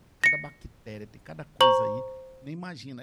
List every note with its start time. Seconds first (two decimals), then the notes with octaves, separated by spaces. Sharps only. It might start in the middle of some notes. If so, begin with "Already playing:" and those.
0.24 A#6 C#7
1.61 C5 A#5 C#6 F#7